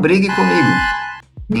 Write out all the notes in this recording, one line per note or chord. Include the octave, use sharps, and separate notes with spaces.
G#5 A5 B5 C6 F#6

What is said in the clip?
brigue comigo. Me